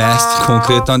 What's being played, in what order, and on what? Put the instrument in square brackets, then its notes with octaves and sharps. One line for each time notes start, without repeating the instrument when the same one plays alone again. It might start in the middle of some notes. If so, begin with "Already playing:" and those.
Already playing: [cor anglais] A#3
C4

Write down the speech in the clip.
ezt konkrétan,